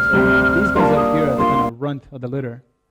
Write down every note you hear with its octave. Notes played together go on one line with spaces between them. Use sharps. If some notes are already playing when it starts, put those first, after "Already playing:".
Already playing: D2 C3 G3 C4 G4 F6
D2 C3 G3 C4 G4
G3 A#3 D4 F4 A5 C6
D#6
G3 A#3 D4 F4 C6